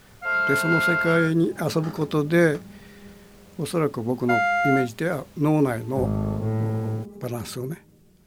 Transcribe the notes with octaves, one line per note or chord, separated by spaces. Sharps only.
A3 C5 F5 F6
F5
G#1
A2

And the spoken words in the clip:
でその世界に遊ぶことでおそらく僕のイメージでは脳内のおバランスをね